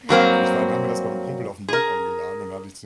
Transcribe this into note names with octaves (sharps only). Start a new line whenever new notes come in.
G2 F#3 A#3 C4
G#4 A#4